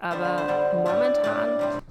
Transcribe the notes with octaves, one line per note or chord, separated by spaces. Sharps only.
F2 D3 G3 B3 C5
B4
C5
F2 D3 G3 B3
A2 G3 D4 E4
D5
A2 G3 D4 D5
C3 G3 C4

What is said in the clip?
Aber momentan